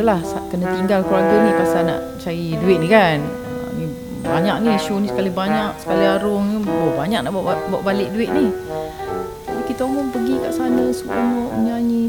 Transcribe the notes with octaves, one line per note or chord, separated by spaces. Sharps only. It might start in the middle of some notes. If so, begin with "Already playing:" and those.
Already playing: E4
G3
F#3
E3 D#4
C4
C4
A3
B3
A3
B3
B3
E3 C4
D#3
B2
D#3
E3
E3 D#4
D#3 G4
B2
F#2 F#4
D#3
G4
F#2 A4
E2 G4
G4
F#4
E2
E4
F#2 F#4
G2
A2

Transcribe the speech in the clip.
lah. Kena tinggal keluarga ni pasal nak cari duit ni kan. Ha, ni banyak ni show ni sekali banyak sekali arung oh, banyak nak bawa, bawa balik duit ni. Jadi kita pun pergi kat sana seronok menyanyi